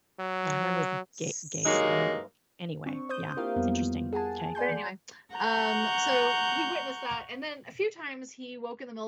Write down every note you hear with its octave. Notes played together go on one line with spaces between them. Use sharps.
F#3
G2 F#3 G#3 A#3 D#4
C4 D4 C#6
C5 D#6 G6
A#3 E4 F4 G4 A#4 F5
F2 G3 A#3 B3
G#4 F#5 G#5 A5
D5 G#5 C6 G6
F#5 A#5 C#6 G6